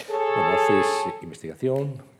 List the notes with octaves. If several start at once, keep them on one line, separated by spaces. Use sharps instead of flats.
G#4 A4 C#5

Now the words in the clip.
Bueno, haces investigación,